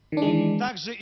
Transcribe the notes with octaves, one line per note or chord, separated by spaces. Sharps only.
D#3 E3 G#3 D4